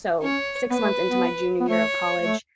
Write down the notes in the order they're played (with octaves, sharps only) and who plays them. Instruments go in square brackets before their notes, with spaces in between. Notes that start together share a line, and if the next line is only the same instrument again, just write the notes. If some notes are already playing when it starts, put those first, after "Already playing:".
[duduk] C#4 [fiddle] C#5
[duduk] B3 [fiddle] B4
[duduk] A3
B3
B3
[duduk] A3 [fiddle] C#5
[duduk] A3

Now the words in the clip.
So, six months into my junior year of college.